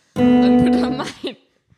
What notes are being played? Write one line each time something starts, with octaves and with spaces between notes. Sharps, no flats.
D2 B3